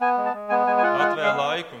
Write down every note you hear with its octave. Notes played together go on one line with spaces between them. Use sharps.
B3 G#5
G#3
A5
G#3
B3 G#5
G#3 G#5
G#5
F4 F#5
G#3 F#5
G#3
F5
B3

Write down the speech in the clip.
Atvēlēja laiku,